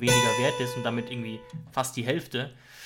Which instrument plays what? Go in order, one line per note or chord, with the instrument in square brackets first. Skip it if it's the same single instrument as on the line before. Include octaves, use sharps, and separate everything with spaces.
[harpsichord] B4 A5 B5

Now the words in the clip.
weniger wert ist und damit irgendwie fast die Hälfte,